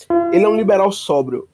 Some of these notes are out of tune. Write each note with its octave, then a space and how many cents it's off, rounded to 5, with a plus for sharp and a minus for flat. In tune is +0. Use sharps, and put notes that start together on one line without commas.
F4 -40